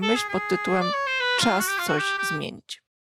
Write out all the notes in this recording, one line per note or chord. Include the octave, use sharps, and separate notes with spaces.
A4
G#4
G#4
D5
C#5
C5
B4
F4
F#4
G4
F4
F#4
G4
G4